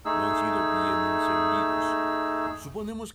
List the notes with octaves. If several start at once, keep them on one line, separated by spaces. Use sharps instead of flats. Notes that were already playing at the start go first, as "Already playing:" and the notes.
A3 D#4 G#4 E6